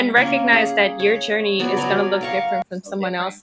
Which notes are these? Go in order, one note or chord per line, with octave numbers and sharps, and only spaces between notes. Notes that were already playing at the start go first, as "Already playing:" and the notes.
A#3 C#4
G#4
C#5
F#3 B3 D5
F#3 D5 G#5 A#5
A#4 F5 C#6